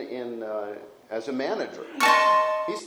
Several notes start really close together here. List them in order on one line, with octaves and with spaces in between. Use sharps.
C#6 A5 D#5 C6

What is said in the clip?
in uh, as a manager. He's